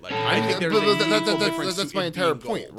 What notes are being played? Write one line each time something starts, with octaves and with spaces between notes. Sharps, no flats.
C#4 A4
E4